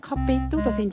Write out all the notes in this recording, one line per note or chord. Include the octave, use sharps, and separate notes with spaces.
C2 C4
G#3